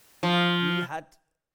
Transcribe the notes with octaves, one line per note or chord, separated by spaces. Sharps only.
F3